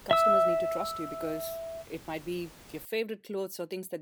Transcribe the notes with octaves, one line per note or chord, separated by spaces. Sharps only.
E5 E6